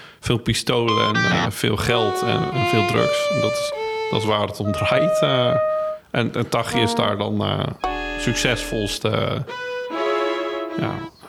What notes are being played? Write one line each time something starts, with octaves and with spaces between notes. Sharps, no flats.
C6
G4
F2
F#4
F4
D5
A4
D#5
A#3
E1 D4 F#4 G#4 G#5
B4
E4 F4 G#4 C#5 E5
E4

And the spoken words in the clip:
veel pistolen en uh, veel geld en, en, veel drugs. En dat is, dat is waar het om draait. en, en Tachi is daar dan succesvolste ja,